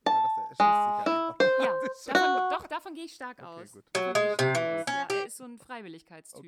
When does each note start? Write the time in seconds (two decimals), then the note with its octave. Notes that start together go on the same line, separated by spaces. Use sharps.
0.06 A5
0.60 G#3
1.06 E4
1.40 C5
2.15 F#4
3.95 F#3
4.15 G#3
4.39 C3
4.55 E3
4.87 C#4
5.10 G4